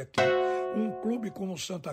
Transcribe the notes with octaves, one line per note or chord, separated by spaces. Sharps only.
F#4 C5 E5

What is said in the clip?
aqui, um clube como Santa